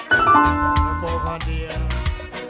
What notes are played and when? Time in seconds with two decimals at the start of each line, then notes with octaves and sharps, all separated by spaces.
0.11 F#6
0.19 E6
0.27 D6
0.34 D4 A5 C6